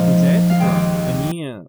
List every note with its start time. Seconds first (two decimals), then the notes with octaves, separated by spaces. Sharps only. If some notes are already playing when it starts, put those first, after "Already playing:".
Already playing: A#2 F3 G#3 D#4 F5
0.50 F5
0.60 D#2 D#3 G#3 G5